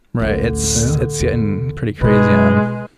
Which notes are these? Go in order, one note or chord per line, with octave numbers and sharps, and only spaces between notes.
A1 D2 D3
E2
B2 G#3 E4 B4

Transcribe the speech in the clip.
Right. It's Yeah. it's getting pretty crazy. Um,